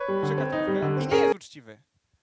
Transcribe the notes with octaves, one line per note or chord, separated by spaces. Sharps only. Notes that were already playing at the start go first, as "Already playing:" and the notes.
Already playing: B4 C#5
G3
D3
C4
D#4
G3
D3
C4
C#4 G#4 A#4